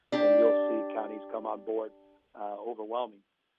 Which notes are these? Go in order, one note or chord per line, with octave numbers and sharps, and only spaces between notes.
D4 G4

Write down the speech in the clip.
And you'll see counties come on board uh, overwhelmingly